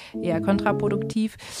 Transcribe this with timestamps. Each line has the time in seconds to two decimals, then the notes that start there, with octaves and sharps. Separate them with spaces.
0.14 A3 E4
0.32 G#2 E4
0.50 G#3 E4
0.69 C#3 G#4
0.86 A3 A4